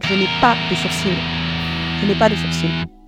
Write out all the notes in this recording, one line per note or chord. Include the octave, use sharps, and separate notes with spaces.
E2 A#4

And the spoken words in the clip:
Je n'ai pas de sourcils. Je n'ai pas de sourcils.